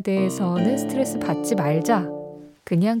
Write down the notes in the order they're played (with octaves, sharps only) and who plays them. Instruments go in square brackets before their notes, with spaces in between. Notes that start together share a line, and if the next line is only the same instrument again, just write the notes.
[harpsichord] C2
[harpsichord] A2 G5 [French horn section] D3 F3 D4
[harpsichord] D5